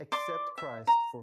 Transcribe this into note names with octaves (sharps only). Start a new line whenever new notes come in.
D5 C6 D6
E5
A#5